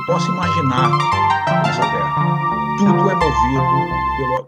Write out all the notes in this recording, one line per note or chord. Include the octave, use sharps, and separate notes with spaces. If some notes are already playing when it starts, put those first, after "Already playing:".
Already playing: C6 E6
D3 F3
G2 C6 E6
D3 F3 E6
D6
C6
A#5 D6
G2 A5 C6
G5 A#5
D3 F3 E5 G5
F5 A5
D2 A#5 D6
D3 F3
D2
D3 F3
C2 A5 C6
C3 F3
C2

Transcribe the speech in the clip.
possa imaginar nessa uhum. terra. Tudo é movido pelo,